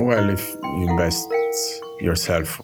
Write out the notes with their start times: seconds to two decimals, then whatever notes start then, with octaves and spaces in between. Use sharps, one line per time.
0.17 D#4 E4 G4 B4 D#5
0.63 G5 C6
0.87 E4 A4 F5 F#5
1.30 A#4 F5 G5
1.82 C#6